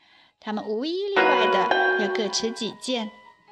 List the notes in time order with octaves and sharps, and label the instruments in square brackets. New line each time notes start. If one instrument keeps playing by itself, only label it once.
[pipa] F#3 A#3 B4 [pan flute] F#4
[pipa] G5